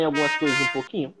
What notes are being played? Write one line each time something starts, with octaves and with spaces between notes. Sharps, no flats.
D#4
F4